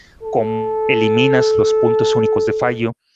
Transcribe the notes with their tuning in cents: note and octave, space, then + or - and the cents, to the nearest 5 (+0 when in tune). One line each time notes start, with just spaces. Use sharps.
A4 -15